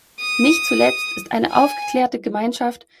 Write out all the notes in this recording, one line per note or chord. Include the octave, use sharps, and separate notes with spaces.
D#6
G#5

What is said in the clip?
Nicht zuletzt ist eine aufgeklärte Gemeinschaft